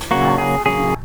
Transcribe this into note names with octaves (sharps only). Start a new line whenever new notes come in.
C#3 F#3 A#3 F#4
G#4
C#3 F#3 A#3 G#4